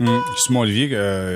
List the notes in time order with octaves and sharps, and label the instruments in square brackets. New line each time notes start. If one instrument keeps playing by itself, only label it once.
[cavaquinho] B4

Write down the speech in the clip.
Mmh. Simon Olivier, tu